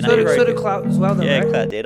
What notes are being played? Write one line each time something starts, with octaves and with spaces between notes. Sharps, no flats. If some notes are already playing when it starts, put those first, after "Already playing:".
Already playing: F2 C3 E3 A3
A4
B4
G2 D#3 G3 A#3
A#4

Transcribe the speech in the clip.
so, he did, so did. Clout as well, though, Yeah, right? Clout did.